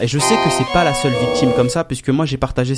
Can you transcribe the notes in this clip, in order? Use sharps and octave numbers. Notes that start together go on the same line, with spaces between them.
C3 F3 D#5 G5 A#5 C6
B3 C#5 C#6
E2 D#3 A#3 B4